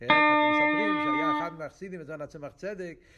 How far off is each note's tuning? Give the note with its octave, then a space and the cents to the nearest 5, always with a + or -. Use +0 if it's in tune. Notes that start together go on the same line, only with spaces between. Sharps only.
D4 +40